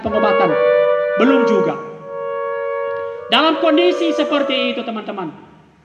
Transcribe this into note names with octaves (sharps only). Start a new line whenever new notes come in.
A#4 C#5
B4 D5
B4 D5
A#4 C#5
A#4 C#5
B4 D5
C#5 E5
B4 D5
C#5 E5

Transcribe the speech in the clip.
pengobatan, belum juga. Dalam kondisi seperti itu teman-teman,